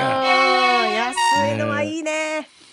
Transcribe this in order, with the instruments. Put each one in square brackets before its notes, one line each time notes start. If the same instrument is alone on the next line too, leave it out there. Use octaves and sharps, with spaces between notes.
[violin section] F#4
[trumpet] A#5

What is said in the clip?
うん、安いのはいいね。